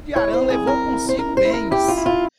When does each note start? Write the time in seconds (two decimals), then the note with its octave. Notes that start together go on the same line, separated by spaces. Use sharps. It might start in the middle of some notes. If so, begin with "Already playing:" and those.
0.16 E4 C#5
0.33 C5
0.41 C4
0.50 G#4
0.67 C4 A#4
0.93 E4
1.09 C5
1.19 C#4 A#4
1.37 C5
1.45 E4
1.53 A#4
1.71 E4 G4
1.88 F4
1.98 E4
2.06 F4